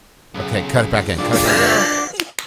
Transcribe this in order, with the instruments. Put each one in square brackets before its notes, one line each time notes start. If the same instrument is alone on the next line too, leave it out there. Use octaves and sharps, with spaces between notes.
[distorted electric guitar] B1 [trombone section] C#3
[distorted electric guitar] C2 G#2 [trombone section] F3 F#3 F4 [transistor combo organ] D4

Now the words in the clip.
Okay, cut it back in. Cut it back